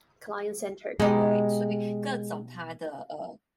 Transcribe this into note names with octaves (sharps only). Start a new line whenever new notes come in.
B2 G#3 D#4 G4